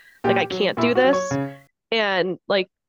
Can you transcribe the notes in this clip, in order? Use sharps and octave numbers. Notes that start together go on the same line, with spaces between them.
A#2 G4
F#3
A#2 E4
F#4
F#3
C#5
C#3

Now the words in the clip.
like, I can't do this? And like,